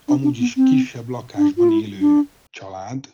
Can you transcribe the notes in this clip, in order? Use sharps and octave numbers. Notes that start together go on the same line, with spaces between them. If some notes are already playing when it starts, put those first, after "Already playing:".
D4
D4
B3
C4
D4
F4
E4
D4